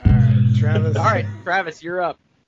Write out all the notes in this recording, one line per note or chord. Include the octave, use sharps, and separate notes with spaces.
G#2 B2